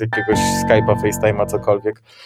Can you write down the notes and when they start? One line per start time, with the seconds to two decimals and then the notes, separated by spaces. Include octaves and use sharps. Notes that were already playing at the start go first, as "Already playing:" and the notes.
0.13 G5 A6
0.32 F#1 A5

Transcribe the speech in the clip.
jakiegoś Skype'a, FaceTime'a, cokolwiek.